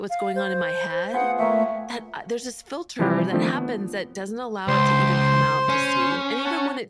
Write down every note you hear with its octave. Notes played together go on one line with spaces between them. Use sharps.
F5
C5
B3 F4 G#4 F#5
A3 A#3 C#5 E5
C3 E3 F3 G3 E4 G4
D#3 F3 A3 C4 D4 F4
B3
C#2 C5 C6
C#4
C#5 F#5 A5